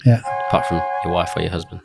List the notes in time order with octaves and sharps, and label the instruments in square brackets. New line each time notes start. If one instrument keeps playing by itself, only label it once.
[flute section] C#5 F#5 G#5 C6